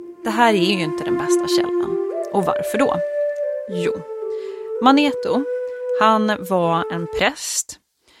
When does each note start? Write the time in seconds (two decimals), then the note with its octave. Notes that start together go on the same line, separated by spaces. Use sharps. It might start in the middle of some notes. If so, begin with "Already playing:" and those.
Already playing: F4
0.23 E4
0.63 F4
1.83 G4
2.11 E5
2.23 D5
2.63 D5
3.43 C5
3.69 A4
3.95 A4
4.22 G4
4.49 A4
4.76 B4
6.63 A4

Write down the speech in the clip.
det här är ju inte den bästa källan. Och varför då? Jo, Maneto, han var en präst,